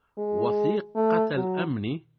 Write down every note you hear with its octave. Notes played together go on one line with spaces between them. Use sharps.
G#3
A3
F#3